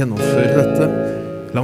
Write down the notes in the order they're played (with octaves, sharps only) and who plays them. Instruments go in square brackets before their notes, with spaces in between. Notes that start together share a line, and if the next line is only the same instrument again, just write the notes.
[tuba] A1 [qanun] C#3 G#4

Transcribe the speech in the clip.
gjennomføre dette. La